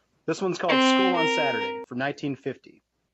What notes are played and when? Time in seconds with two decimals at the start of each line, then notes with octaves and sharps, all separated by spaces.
0.69 C4
1.16 A#4